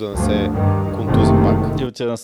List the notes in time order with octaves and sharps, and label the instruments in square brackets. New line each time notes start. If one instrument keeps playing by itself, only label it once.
[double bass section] D2 G2 F3
G2 D#3
F#1 G#2 C3 D#3 A3